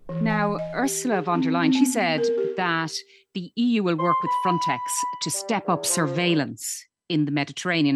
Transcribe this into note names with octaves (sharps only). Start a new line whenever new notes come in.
E3
G#5
D#5
G4
G#4
C4
C4
B3
A#4
G4
C6
B5
G3
E2
F3
E2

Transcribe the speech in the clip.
Now, Ursula von der Leyen, she said that the EU will work with Frontex to step up surveillance in the Mediterranean.